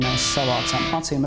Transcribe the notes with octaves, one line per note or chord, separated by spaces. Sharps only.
E4 D5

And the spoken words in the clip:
mēs savācam acīm